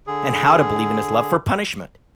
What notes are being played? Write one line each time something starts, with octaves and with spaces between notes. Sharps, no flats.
D3 G#4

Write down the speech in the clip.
and how to believe in his love for punishment.